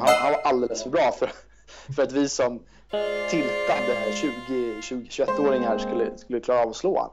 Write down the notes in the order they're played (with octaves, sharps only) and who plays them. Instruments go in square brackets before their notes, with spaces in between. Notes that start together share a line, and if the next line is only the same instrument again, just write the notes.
[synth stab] D#5 F#5 E6 C7
[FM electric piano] G#3 [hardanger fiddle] F4 F5 [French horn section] C5 D5
[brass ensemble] G#3 A#3 C4 [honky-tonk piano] C5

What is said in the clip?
Han, han var alldeles för bra för, för att vi som tiltade 20-21-åringar skulle, skulle klara av att slå honom.